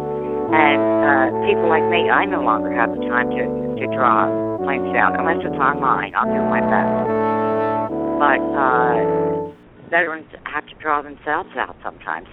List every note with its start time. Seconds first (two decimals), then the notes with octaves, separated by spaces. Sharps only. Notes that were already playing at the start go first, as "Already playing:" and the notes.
Already playing: D2 D3 B3 F#4 A4
0.46 A2 A3 E4 A4
1.29 A2 A3 F#4 A4
2.10 F#2 F#3 D4
2.93 D2 D3 B3
3.75 A2 A3 E4
4.57 F#2 F#3 D4 F#4
5.39 E2 D3 F#3 D4
6.22 B1 B2 A3
7.04 A2 A3 D4 A4
7.87 D2 D3 B3 E4
8.69 F#2 E3 D4 A4